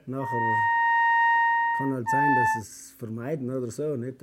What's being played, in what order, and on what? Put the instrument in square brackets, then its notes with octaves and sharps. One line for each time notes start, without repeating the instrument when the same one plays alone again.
[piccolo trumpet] A#5
A5